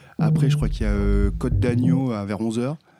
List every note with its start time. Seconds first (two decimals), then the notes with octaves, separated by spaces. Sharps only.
0.19 D#3
0.35 D3
0.61 D#1
0.81 F#1
0.98 G1
1.23 A1
1.52 G2
1.68 A2
1.84 E3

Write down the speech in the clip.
après, je crois qu'il y a euh, côte d'agneau vers 11h.